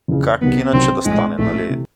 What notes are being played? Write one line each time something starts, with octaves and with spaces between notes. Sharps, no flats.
F#1 F2 C#3 E3
C2 C3 D#3 F#3 B3
C2 C3 D#3 F#3 C4
A#1 A2 E3 G#3
A#1 A2 E3 A3
C3 E3